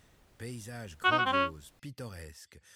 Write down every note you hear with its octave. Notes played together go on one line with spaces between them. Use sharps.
F#4
D#4
F#4
C4
C#4